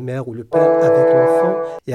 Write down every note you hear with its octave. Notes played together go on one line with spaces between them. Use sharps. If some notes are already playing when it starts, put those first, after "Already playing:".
D3 E3